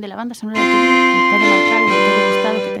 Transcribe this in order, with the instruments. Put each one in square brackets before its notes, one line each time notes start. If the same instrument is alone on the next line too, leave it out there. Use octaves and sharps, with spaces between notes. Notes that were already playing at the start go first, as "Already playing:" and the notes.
[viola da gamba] C4 F4 [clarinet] C6
[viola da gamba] D4 F4 A4
G3 B4